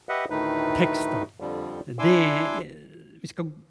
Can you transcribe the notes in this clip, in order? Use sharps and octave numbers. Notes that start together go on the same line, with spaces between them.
G4 B4 D#5 E5 F#5
D2 A2 D#3 A3 D#4 B4
F2 D3 F3 G3
D4 E4 G#5 C6 D6 E6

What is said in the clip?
tekster. vi skal